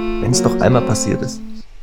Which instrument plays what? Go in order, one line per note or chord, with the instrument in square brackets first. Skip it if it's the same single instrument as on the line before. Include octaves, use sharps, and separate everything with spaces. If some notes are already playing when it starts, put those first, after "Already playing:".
Already playing: [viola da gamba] A3 [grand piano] F4
[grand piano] F#3 [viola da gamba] A#3
[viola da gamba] A3 [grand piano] C4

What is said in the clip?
wenn es doch einmal passiert ist,